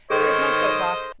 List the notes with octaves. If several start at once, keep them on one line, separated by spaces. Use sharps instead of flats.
G#2 D#3 G#4 A4 C5 C#5 D#5